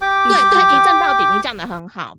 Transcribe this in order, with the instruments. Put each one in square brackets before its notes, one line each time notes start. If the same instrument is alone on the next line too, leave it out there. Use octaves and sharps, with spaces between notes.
[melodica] G4 G5 D6